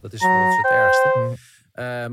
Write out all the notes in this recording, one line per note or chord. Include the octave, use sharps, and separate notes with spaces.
F#3 A#5
C5 G5